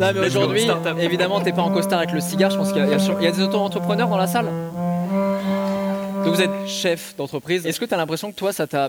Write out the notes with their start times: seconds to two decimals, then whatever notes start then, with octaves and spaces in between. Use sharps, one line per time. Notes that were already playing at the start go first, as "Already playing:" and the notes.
Already playing: A2
0.25 C3
0.60 E3
1.29 F3
1.63 G3
1.98 F3
2.32 G3
3.36 G3
3.70 F3
4.40 E3
4.74 F3
5.09 G3
5.43 G3
6.13 G3